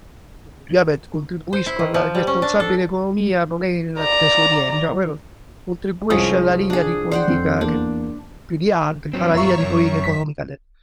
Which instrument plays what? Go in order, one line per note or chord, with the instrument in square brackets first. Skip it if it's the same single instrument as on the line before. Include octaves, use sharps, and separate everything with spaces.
[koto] C5
E4
D#3
F3
G3
C#4
D4
A4
[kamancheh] D5 A#5
[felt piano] C2 C5 D#6 [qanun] F3 G#3 C#4
[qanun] D4 G#4
[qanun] C5 F#5 G5 [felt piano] D5
[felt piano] F2 F3 C4
[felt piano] E2 A#3 [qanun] D4
[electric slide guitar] F#3 C4
[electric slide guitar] F#2 F4 [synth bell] E5 A#5 C#6
[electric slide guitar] F#2 F3 C#5
[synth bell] B6